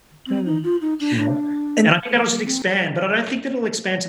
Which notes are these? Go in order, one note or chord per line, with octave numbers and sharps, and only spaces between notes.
C4
D#4
F4
D#4
D4
D4
A#3
C4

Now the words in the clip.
Mm. Know? And, and, I think that'll just expand, but I don't think that it'll expand to